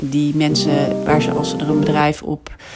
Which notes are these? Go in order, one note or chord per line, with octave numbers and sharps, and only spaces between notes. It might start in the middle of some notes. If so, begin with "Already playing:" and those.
C3 G3 A#3 G4
D#4
C3 F3 A#3 A4
D#3 G3 A#3 A#4
A4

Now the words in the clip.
Die mensen, waar ze als ze er een bedrijf op